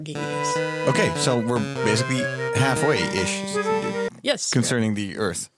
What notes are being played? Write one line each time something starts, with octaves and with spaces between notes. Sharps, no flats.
D3 B4
D#3
E3
D3
C#3
C3 A#4
C5
C#5
A#4
C#3
D#3
G3
G3
G#4
A4
A4
A#4